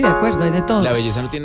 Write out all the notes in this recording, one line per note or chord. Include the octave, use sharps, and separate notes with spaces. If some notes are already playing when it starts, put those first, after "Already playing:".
G#3 F4 C#5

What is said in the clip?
de acuerdo, hay de todo. La belleza no tiene